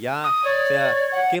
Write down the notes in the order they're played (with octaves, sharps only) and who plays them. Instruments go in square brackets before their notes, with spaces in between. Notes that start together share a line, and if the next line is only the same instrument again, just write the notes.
[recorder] D#6
[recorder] C#5 [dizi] D5
[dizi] F#5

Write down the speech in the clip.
ya, o sea, ¿qué